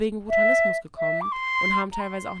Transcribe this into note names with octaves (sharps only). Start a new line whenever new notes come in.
E5
E5
D6
C6
A#5
C6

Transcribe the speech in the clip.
wegen Brutalismus gekommen und haben teilweise auch